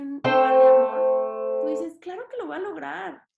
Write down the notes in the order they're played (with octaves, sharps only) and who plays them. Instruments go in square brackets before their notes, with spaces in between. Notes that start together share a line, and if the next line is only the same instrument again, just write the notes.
[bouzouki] A3 C4 C5 G5